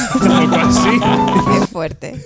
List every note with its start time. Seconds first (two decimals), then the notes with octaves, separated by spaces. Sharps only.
0.11 D6
0.21 B2 G3 B3 E6
0.35 D6
0.49 E6
0.63 B2 G3 B3 D6
0.77 C#6
0.90 C#6
1.04 C#3 G3 B3 A5
1.18 A5
1.32 B5
1.46 C#3 G3 B3 C#6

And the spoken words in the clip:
tampoco así. Qué fuerte.